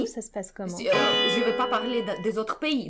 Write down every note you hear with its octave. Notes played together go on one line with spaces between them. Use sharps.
G#3 B3 C#4 B4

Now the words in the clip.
ou ça se passe comment Si, euh, je vais pas parler de- des autres pays.